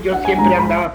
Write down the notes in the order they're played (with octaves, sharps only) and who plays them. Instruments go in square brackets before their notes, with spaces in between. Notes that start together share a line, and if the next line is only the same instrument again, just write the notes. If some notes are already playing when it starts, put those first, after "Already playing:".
[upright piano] F#5
G#5
G#2 A#5
B5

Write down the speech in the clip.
yo siempre andaba